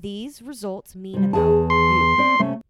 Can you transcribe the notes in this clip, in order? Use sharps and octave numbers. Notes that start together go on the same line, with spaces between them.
C3 G3
E2 G#4 A5
C6
C4 D5
C3 A3 C#4